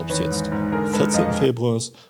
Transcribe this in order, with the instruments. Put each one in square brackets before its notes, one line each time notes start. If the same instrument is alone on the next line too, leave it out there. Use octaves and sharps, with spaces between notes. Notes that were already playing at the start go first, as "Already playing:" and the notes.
Already playing: [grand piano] E2
D#3 B4 C#5
G#2
G#2
D3 G#4 A#4
G#3 A4 B4
F2 D#5 F5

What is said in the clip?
Ob es jetzt am 14. Februar ist